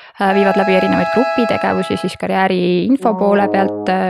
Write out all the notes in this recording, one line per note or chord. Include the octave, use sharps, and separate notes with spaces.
E5 G#5
F#3
G#2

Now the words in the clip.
viivad läbi erinevaid grupitegevusi siis karjääri info poole pealt,